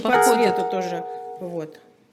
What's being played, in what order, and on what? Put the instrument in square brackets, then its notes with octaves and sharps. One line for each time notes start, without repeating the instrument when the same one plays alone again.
[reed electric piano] G#4 A#4 F#5